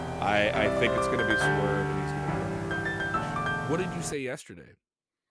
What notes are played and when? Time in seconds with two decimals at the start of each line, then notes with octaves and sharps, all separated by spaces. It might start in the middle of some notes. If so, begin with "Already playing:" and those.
Already playing: E1 E2 C3 G5
0.46 D5
0.54 C2 C3 E3 G3 E5
0.66 D5
0.77 D5
0.87 C5
0.98 D6
1.19 G6
1.30 G6
1.40 D2 D3 G3 G6
2.28 A1 G2 E3 G3
2.71 G6
2.85 A6
3.00 G6
3.14 E1 E2 D3 A3 E6
3.36 D6
3.46 G6